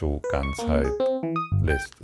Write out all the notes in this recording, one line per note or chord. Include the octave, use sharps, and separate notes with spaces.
B4
C#6
A#3
G#4
C4
E3
D#6
G1
G5